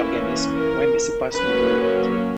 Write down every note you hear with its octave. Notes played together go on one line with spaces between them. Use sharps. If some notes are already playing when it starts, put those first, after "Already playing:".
Already playing: E3 A#3 C#4 E4
A#4
F#3 A#3 C#4 B4